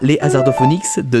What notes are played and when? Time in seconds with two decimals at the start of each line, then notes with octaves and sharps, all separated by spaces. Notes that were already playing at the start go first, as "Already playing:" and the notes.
0.22 F#4
0.34 E5
0.45 D5
0.57 A5